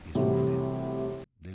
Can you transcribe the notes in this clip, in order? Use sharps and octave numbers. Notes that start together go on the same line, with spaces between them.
C2 A2 C3 E3 F#4